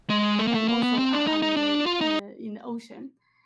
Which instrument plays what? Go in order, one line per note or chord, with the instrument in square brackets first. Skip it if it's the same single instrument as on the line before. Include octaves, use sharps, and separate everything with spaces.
[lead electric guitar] G#3
A3
A#3
A3
A#3
B3
C4
D4
D#4
D#4
D4
F4
D#4